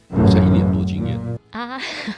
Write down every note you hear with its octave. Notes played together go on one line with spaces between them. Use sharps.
A1 F#2
A#2